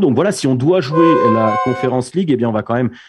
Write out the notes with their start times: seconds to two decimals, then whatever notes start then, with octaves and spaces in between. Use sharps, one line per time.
0.93 B4 C5 C6
1.45 F#5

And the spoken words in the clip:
Donc voilà, si on doit jouer la Conference League, eh bien on va quand même